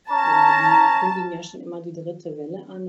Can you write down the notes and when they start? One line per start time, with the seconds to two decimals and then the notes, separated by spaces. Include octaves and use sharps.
0.10 C#4 A5 A#5